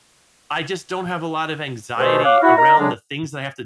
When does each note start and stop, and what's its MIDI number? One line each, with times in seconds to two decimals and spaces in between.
1.98 2.23 43
1.98 2.23 47
1.98 2.23 57
1.98 2.23 68
1.98 2.23 72
2.24 2.37 73
2.24 2.37 77
2.24 2.37 78
2.24 2.37 86
2.43 2.53 64
2.43 2.53 66
2.57 2.78 63
2.57 2.78 70
2.57 2.78 82
2.79 2.88 50
2.79 2.88 54
2.79 2.88 56
2.79 2.88 62